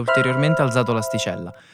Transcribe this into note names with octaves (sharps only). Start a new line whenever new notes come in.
C5 E5 B5 F6